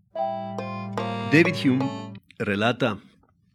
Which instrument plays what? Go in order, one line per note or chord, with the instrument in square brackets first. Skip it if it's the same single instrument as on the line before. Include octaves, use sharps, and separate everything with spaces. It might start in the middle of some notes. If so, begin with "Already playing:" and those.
[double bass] A2 G3 [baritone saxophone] E4 [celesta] E5 G5
[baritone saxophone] F4 [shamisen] C5
[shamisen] F3 C#5 [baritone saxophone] A#3
[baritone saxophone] F#2 [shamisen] C#5
[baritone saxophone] A3 [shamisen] C#4